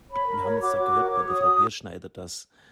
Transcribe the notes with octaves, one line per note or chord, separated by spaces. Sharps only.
C#5 B5
A#4
C#5
F#4 D6
F#4
A#4
C#5
F#4 D#6
F#4